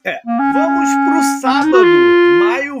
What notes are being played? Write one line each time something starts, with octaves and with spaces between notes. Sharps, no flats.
A#3
C#4
C#4
C#4
C4
C#4
D#4
F#4
F4